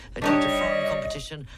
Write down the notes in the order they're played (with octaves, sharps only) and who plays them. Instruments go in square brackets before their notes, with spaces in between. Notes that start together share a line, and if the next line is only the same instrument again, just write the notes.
[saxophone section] G3 C#5 [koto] D4 D#4 G4 [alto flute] D#5